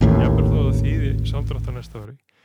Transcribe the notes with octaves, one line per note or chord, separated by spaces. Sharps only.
A1 D#2 A2